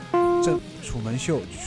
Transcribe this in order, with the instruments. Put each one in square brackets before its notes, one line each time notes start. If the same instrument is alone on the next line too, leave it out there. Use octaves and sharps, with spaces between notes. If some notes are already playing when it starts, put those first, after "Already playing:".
[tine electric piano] F4